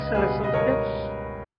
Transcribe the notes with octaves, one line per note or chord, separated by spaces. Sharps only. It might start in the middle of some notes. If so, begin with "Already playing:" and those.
Already playing: C#2 B4 D#5
B2 G3 G#4 B4
D#5
C#2 A#4 C#5